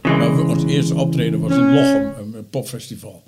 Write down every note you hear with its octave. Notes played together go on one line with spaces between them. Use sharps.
C#3 E3 G#3
C#4